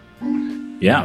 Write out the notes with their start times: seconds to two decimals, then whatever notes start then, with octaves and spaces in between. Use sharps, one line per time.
0.21 A#3 B3 D4